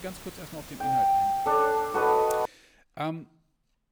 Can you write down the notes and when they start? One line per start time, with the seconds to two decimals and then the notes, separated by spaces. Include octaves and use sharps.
0.80 G5
1.46 D4 A4
1.94 F#4 A4 B4 D#5